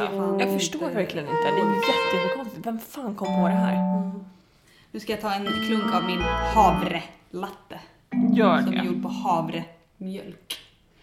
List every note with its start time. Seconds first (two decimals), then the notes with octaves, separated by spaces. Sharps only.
0.11 G3
1.29 A#4
1.83 C5
3.24 F#3 D5 A5
5.46 A3 E6 B6 G7
5.81 A#3 D#6
6.20 A#1 A3 B4 G#5 D#7
6.56 F#3 A3 D4
8.12 E3 G3 A#3 B3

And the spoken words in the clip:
Det Jag förstår verkligen inte. Det är logiskt, jätte, alltså. jättekonstigt. Vem fan kom på det här? Nu ska jag ta en klunk av min havrelatte. Gör Som är det. gjord på havremjölk.